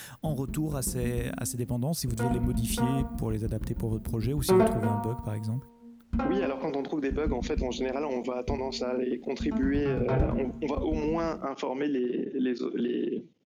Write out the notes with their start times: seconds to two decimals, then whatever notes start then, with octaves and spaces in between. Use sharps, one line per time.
0.26 A3
0.48 A3
0.71 F#3
0.87 F3
1.02 A#3
1.17 C4
2.08 A3
2.19 A#3
2.31 F#3
2.43 F#3
2.54 A3
2.70 A3
2.77 A#3
3.00 A#3
3.14 F3
3.30 F3
3.46 D#3
3.61 F3
3.76 F#3
3.92 A3
4.06 A#3
4.22 C4
4.37 D#3
4.49 F#3
4.60 A3
4.72 A3
4.83 A#3
6.13 A#3
6.19 C4
7.11 C4
7.26 A#3
7.42 C4
7.57 A#3
8.48 A#3
9.40 A#3
9.51 A3
9.63 F#3
9.75 D#3
9.85 C#3
9.97 A#2
10.08 C3
10.20 D#3
10.31 A#3
10.77 C4
10.91 A#3
11.08 A3
11.23 F#3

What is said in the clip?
en retour à ces, à ces dépendances si vous devez les modifier pour les adapter pour votre projet ou si vous trouvez un bug par exemple? Oui, alors quand on trouve des bugs, en fait, en général, on va tendance à les contribuer, euh, on, va au moins informer les, les, les